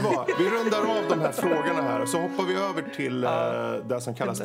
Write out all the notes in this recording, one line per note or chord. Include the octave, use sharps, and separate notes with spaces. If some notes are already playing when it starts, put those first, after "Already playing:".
F#4 B4 C#5
C#3 E4
C#4 B4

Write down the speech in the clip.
vad? Vi rundar av de här frågorna här så hoppar vi över till eh, det som kallas